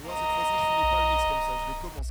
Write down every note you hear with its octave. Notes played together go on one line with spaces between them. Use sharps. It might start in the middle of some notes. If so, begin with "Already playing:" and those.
D#5 A#5